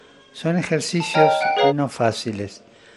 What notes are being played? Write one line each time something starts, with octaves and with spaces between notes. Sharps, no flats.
A5
C#5 D#5 G5 A#5 F6
F#5 G5 F#6
G#4 B4 C#5 F5 A#5